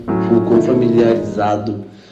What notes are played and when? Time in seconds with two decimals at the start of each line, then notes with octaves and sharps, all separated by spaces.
0.08 A2 F#3 C#4
0.52 D#3 A3 E4
0.96 A2 E3 G#3 D#4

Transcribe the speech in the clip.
o quão familiarizado